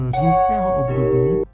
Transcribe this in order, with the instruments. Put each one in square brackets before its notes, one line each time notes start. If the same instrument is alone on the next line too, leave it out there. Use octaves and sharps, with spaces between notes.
[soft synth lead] C#5 [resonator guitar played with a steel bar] F#5
[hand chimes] D#4 G4 A#4